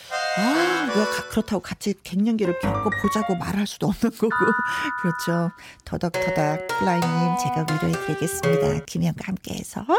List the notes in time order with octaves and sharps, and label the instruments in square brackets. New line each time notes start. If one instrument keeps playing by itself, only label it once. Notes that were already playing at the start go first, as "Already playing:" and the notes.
[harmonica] C5 D#5 F5 [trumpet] F#5
[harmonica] E3 C#4 C5
[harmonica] A3 F#4 B4 [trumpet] D5
[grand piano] C5
G#1
D6
A#6
C#6
F5
[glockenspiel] B5 D#6 F6 F#6 A6
[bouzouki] F#3
A#4
B3
F4
G4
C#3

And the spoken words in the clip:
아, 이거 그렇다고 같이 갱년기를 겪어보자고 말할 수도 없는 거고. 그렇죠. 터덕터덕 플라이님, 제가 위로해드리겠습니다. 김현과 함께해서.